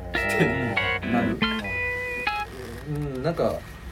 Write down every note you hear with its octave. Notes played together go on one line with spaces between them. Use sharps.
F4 A#4 E5
A#4 C5 C#5 F#5 B5
F#3 G3 B3 C4 E4
A3 C6 F6
B4
G#4 G#5 E6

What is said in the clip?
ってなる。うんなんか